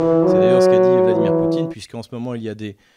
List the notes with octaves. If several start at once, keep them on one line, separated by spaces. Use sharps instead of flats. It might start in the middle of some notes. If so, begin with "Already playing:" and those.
Already playing: E3
F#3
E3